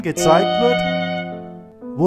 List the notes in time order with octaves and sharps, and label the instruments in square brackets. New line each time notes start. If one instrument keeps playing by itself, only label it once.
[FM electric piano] F3 [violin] D#5 F#5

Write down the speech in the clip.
gezeigt wird, wo